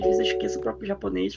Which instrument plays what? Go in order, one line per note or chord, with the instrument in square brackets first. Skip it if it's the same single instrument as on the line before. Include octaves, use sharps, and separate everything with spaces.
[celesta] F#4 A4 C#5 F#5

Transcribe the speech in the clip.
às vezes eu esqueço o próprio japonês